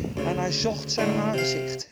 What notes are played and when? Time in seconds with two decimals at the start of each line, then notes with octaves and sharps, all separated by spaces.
0.17 D2 C#3
0.98 A2 D3 G#3 A3
1.34 C3 F5